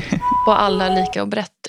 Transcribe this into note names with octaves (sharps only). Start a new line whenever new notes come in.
B5
G#4
F#5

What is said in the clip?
på alla lika och brett.